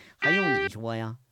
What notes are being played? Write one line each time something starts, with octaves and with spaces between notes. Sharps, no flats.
G4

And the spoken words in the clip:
还用你说呀？